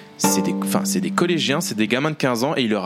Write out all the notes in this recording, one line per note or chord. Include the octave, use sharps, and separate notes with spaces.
G3 D4 A#4 C5 A5